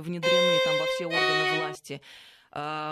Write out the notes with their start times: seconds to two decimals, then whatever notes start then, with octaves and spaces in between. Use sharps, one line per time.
0.23 C5
1.12 F#4 D#5